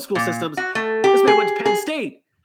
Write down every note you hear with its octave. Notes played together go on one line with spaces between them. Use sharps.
A#2
F#4
A3
G4
G#4
G#4